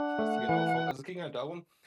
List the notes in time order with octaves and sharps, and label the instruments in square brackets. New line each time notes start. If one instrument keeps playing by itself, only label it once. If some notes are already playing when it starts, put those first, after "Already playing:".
Already playing: [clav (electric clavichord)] D4 [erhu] F#5
[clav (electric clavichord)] A3
E3